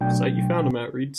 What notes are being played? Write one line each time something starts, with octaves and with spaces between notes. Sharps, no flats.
B2 F#3 A3 D4 G5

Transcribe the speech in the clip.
site you found them at, Reed.